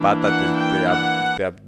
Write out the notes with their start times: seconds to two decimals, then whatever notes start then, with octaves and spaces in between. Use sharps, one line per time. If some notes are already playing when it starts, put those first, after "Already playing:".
Already playing: E3 A#3 D4
0.25 F#5
0.57 G5
0.89 F#5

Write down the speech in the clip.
pata, te, te, ab- te